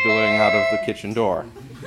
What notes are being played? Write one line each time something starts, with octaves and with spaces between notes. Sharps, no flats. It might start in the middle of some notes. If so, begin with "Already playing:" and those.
Already playing: C5
E5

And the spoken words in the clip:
billowing out of the kitchen door.